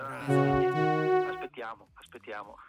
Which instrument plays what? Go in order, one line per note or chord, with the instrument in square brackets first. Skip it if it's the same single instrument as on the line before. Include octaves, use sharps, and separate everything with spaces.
[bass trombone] C#3 [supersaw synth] F#4
[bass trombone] D#3 [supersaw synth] F#4